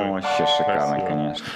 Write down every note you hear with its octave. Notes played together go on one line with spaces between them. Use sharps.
D5 F5 F#5 A5 C6 D6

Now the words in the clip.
Ну, вообще шикарно, Красиво. конечно.